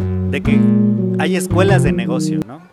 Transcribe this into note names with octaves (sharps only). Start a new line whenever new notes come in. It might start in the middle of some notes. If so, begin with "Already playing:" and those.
Already playing: F#2 F#3
A#2 G#3
F#3
G#2 F3
C3
F#3
D#3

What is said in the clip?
de que hay escuelas de negocio, ¿no?